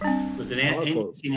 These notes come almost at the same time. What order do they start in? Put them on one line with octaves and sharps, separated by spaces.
G3 D4 C4